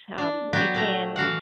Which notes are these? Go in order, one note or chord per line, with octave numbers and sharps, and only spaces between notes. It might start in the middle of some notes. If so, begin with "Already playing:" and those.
D4
F#3 B3 F#4 G4
A#2 A3 A#5
E3 F#4 F5 F#5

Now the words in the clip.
Um, we can